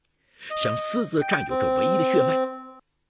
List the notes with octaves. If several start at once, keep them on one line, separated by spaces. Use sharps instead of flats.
D#5
G5
C4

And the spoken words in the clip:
想私自占有这唯一的血脉，